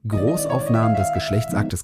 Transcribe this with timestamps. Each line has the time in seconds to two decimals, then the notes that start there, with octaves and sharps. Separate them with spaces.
0.13 D#5
0.17 D#3 G#3 C4 E4 D5
0.27 D#5
0.39 D5
0.50 C#5
0.59 D5
0.66 D#5
0.75 E5
0.83 F5
0.94 E5
0.99 F5
1.15 E5
1.48 D3 F3 G#3 B3 D#4